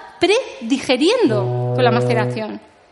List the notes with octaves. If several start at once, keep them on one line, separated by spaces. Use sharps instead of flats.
B2